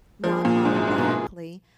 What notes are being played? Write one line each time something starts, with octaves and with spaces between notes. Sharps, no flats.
F3 A#3 F4 G#4
A#2
G#2
F#2
G#2
B2